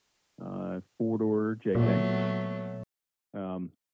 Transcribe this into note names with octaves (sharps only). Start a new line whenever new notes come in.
A#2 F#3 A3 B3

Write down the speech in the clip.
uh, four door JK. Um,